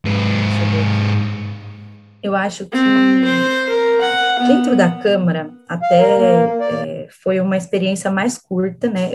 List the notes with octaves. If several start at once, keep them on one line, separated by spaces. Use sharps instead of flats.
G#2 B4
C4
C5
A#4
F#5
B3
F5
A#4
A#3
D5